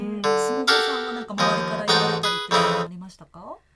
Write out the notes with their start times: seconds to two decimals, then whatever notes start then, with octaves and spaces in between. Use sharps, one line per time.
0.24 D3
0.68 F#4 G4 A4 A#4 F5
1.38 D#2 F3 D#5
1.88 A1 G#2 D#4 F#4 G5 A5
2.23 G#4 B4
2.51 F2 C#3 E3 D#4 E4